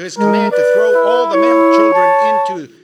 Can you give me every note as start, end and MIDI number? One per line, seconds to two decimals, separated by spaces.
0.18 0.48 56
0.18 0.48 70
0.51 1.20 71
0.51 0.84 74
0.94 1.29 64
1.33 1.92 64
1.33 2.59 73
1.94 2.52 81